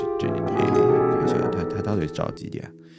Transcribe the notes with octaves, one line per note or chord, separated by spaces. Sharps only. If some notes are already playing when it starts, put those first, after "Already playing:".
Already playing: F4 G4
G#2 E3 A3 C#4
G4
B2 G#3 C#4 E4 F#4 G#4
F#4 G#4
B2 G#3 C#4 E4 G4 A4
B2 F#3 B3 D#4 G4 A4